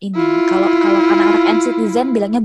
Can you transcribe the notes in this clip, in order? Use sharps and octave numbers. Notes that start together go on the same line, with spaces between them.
E4 F4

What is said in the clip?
ini. Kalau kalau anak-anak NCTzen bilangnya